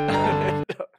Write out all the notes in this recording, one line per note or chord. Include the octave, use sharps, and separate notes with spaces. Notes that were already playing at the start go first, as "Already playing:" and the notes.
Already playing: D3 G5
G2
A#5
A5
D3